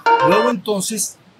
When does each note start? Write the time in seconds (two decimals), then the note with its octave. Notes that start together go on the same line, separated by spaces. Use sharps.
0.06 A#4
0.20 C5
0.32 D5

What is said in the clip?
luego entonces